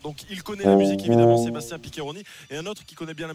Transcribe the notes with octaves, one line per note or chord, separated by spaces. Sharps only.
G2
A#2